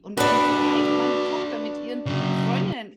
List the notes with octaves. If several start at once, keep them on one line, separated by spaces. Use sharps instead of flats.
D4 F#4 A4 B4
C#3 F#3